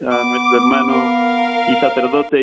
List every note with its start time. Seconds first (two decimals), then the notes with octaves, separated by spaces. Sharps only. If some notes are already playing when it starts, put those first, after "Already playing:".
0.11 B3 D6
0.89 A#4 F5